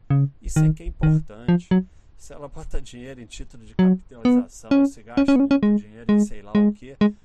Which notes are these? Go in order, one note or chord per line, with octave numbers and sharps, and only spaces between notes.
C#3
D#3
D#3
F3
F#3
F#3
B3
C#4
C#4
C#4
B3
C#4
C#4
G#3
G#3
G#3
G#3